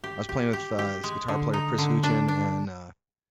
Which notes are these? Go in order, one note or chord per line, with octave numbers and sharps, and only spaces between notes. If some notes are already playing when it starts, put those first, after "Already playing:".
G4
G4
G4
G4
G#3
D3
D#4
D3
D4
D4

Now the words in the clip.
I was playing with uh, this guitar player Chris Huchin and uh,